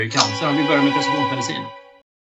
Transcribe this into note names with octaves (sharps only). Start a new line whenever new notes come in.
C#4 B4 G5 B5